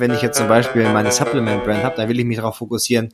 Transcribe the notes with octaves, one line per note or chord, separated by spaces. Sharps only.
D3
C#3
C3
B2
B2
A#2
B2
E3